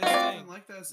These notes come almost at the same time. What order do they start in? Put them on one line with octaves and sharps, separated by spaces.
F#4 F4 C4 D5